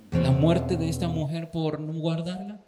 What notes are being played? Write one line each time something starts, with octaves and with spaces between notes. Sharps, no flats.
E2 B2 C4 C#4